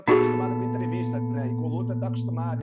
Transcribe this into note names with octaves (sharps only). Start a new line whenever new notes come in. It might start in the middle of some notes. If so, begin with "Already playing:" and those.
A#2 B3 D#4 F#4 G#4 A4